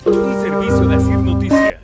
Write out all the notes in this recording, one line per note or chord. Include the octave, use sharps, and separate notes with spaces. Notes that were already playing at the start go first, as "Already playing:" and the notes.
G3 F4 G#4 A#4
D#2 G#2 C4
C#4 D5 D#5 C6